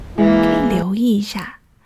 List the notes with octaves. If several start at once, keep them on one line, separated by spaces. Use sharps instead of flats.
E3 G#3 A#3 E4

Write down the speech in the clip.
可以留意一下